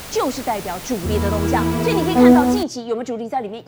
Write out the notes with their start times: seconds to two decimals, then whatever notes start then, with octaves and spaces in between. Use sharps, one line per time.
1.02 E2 A#3 E4
2.15 B3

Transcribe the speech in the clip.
就是代表主力的动向。所以你可以看到近期有没有主力在里面？